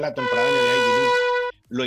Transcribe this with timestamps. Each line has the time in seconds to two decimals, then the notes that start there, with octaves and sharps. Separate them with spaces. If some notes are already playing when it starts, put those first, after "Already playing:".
0.19 B4